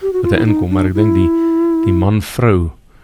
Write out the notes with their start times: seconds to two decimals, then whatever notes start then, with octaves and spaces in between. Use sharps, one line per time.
0.02 G4
0.13 F#4
0.24 F4
0.34 E4
0.45 D#4
0.70 D4
0.94 E4